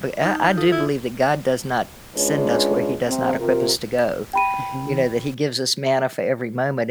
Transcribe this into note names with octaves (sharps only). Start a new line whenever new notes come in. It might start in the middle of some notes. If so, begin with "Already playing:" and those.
D#4 F6 G6
F4 A4 D#6
E4
G#3 C#4 D4 F4 B4 C#5
C3 C4
C3 F4 A#4
G5 B5 D#7